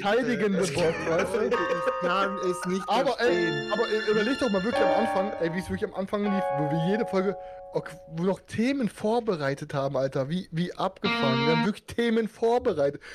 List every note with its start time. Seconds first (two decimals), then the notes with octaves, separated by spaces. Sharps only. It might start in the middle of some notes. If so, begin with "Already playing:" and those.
0.79 E1
1.54 C5 A#5 C#6 D#6 G6 A6
3.26 A3 F4 F6 A6
4.73 D4 D#4 C#5 G5
6.24 C#5 F#5 G#5
11.05 A#3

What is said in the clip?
verteidigen Boss, weißt du? Ich kann es nicht Aber ey, verstehen. aber überleg doch mal wirklich am Anfang, ey, wie es wirklich am Anfang lief, wir jede Folge, ok, wo wir noch Themen vorbereitet haben, Alter, wie, wie abgefahren. Wir haben wirklich Themen vorbereitet.